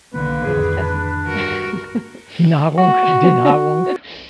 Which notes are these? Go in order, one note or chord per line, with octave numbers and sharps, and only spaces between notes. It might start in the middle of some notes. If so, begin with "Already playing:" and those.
B1 D3 D#3 A#3 B3 B4
F2 A2 D#3 G#4
D4
G2 F#4 A#4
F#4